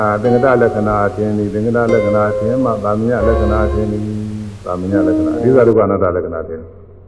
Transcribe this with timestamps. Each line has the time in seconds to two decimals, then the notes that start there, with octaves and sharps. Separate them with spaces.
0.25 F#4
1.89 C5
3.20 C#2 F4 C5 C#5
4.90 D#4
5.31 A#2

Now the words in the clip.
သင်္ကတလက္ခဏာထင်သည်သင်္ကတလက္ခဏာထင်မှတာမညလက္ခဏာထင်သည်တာမညလက္ခဏာအနိစ္စဒုက္ခအနတ္တလက္ခဏာထင်